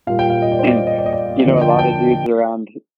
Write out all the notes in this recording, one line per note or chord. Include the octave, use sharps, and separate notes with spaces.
A#2 G3 A#3 F4 F5
G5
F5
D#5
D5
C5
D5
D#5
D#5
D5
D#5
D5
D3 F3 A#3 D5
D#5
G5
A5
G5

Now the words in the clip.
And you know, a lot of dudes around